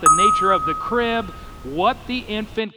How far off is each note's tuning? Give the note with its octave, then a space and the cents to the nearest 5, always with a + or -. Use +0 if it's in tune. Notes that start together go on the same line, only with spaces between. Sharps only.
D#6 +30